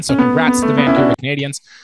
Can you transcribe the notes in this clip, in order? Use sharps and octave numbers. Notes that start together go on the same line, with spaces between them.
C#4
B3
B3
A3
B3
C#4 E4
D4 F#4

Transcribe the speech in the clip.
So congrats to the Vancouver Canadians.